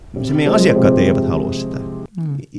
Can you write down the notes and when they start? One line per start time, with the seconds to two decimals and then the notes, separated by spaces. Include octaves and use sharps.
0.16 C3
0.46 F3 G#3 C4
0.76 C3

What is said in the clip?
se meidän asiakkaat eivät halua sitä. Mm.